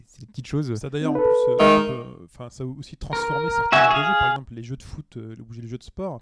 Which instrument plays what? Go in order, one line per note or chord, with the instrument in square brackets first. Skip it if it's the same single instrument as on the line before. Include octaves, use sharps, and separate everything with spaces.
[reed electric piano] C4 D#4
A4 B4
[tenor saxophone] D#3 [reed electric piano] G#3 E5
[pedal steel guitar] A#4
F#4 E5 G#5
G#4 F5